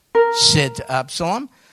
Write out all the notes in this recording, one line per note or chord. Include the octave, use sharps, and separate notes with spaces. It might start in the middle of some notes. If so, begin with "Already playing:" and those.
A#4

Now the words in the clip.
said to Absalom,